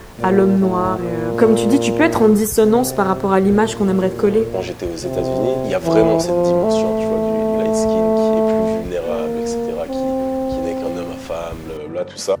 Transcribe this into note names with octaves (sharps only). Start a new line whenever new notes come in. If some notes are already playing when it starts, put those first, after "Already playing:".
A#2
A2
A#2
C3
A#2
C3
E3
F3
A3
A#3
C4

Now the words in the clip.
à l'homme noir. Et, euh, Comme tu dis, tu peux être en dissonance par rapport à l'image qu'on aimerait te coller. Quand j'étais aux États-Unis, il y a vraiment cette dimension, tu vois, du, du, light skin qui est plus vulnérable, etc., qui, qui n'est qu'un homme à femme, là, tout ça.